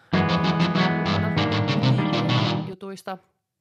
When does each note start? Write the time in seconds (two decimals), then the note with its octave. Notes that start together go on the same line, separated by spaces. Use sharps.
0.13 F#2 E3 G#3 B3
0.29 F2
0.44 F#2
0.60 F2
0.75 F#2 E3 G#3 B3
1.06 G2
1.37 G#2 D#3 G3 A#3 D4
1.52 A2
1.68 C#3
1.83 C3
1.98 D#3 G3 A#3 D4
2.13 A#2
2.29 B2
2.37 A2
2.45 A#2